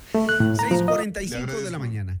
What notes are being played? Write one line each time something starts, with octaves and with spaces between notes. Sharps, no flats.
A3
F#6
A2
A#5
F3
D#5